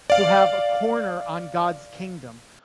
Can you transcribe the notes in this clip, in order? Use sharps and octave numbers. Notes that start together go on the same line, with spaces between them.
D5 F5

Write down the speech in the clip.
who have a corner on God's kingdom.